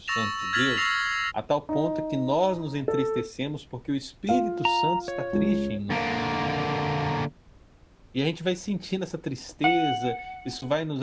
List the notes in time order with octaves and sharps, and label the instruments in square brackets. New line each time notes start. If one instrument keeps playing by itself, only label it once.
[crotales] C#6 E6 A6 A#6 E7 F7
F6 G#6 A6 B6 F7 F#7
C#6 E6 A#6 C7 F7
[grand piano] D#4
A4
[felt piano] F4 F5
[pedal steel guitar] A#5
C#5
[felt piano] C#2
[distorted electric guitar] D3 A#3
[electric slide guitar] F#5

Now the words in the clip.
Santo de Deus a tal ponto que nós nos entristecemos porque o Espírito Santo está triste em nós. E a gente vai sentindo essa tristeza, isso vai nos